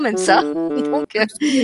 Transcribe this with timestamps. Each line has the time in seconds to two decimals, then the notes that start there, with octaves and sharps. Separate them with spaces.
0.13 F#3
0.27 E3
0.41 D3
0.54 E3
0.69 D3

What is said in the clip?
même ça. Donc, euh,